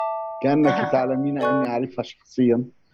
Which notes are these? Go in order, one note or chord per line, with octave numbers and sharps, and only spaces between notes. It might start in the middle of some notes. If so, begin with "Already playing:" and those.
Already playing: E5 A5 D6
D5 F#5 C#6 F#6
A4 D5 G#5 C#6 F#6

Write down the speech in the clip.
كأنك تعلمين أني أعرفها شخصيا